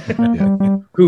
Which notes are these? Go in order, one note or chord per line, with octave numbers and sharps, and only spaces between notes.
A#3
G3
G3